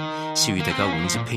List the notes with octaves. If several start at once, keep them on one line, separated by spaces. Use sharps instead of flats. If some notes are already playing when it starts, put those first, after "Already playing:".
Already playing: D#3
A#3
C4
C#4
A#3
F3
A#2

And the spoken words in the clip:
시위대가 운집해